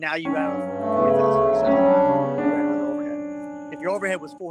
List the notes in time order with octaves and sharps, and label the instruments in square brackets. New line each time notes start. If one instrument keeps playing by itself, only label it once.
[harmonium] F#3 [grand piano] C#4
[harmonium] G2
G2
A3
[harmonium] C#3 [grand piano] B3
[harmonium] A3
D2
F#3
[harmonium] G3 [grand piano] C#4
[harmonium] D4
C#3
B3
[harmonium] G3 [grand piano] D4
[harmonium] C#3